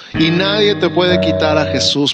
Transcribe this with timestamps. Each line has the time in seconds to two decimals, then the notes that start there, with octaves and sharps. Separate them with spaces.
0.14 G2 D#3
1.09 F#2